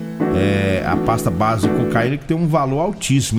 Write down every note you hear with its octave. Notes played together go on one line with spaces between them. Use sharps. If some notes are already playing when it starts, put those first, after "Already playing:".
Already playing: E3 A3
E3 A3 D4 F#4
E3 A3 D4 F#4
E3 A3 D4 F#4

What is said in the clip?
é, a pasta base de cocaína que tem um valor altíssimo.